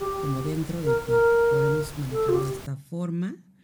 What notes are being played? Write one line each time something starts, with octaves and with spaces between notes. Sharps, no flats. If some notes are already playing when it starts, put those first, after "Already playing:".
Already playing: G4
A#4
A#4
A4
F4
G4